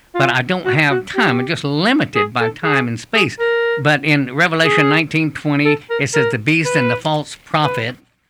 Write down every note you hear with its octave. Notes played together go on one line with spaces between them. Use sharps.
F4
F#4
F#4
G4
G#4
A4
G#4
G#4
A#4
G#4
A4
A#4
A#4
B4
B4